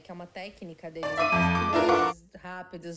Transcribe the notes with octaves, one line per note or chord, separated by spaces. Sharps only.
D5
E5 F5 D6 D#7
F2
D6
D4 E4 F4 A#4 B4
A4 A#4 F5 F#5 C#6 D6